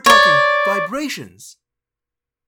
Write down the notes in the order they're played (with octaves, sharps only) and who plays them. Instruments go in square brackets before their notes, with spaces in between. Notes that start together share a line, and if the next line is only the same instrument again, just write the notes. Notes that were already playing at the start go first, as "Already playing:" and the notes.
[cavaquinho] C#5 D5